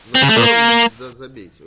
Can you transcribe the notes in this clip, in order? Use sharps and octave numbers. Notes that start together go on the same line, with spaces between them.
C4
C#3
A3
A#2
A#3